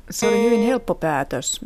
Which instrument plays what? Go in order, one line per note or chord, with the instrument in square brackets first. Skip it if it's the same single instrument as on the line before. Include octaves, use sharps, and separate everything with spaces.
[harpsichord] A#3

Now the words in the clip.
Se oli hyvin helppo päätös.